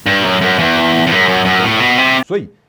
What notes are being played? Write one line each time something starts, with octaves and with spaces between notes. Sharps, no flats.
G2
F#2
F#2
E2
E2
F#2
F#2
F#2
A2
B2
C3